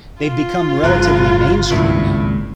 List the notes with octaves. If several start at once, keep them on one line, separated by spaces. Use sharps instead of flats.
F4
G1 C#3 F3 A#5 F#6
G#1 C#2 G2 A#2 E4